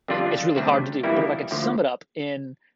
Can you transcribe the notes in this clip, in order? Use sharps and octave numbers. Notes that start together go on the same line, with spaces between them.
F2 D3 G3 D4 F4
D2 C3 G3 D4
F2 E3 G3 A#3 E4
D2 D3 F3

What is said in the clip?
it's really hard to do, but if I could sum it up in